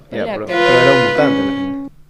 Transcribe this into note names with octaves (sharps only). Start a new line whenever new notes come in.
F4 B4
C#4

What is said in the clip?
Ya, pero, pero era un mutante al final.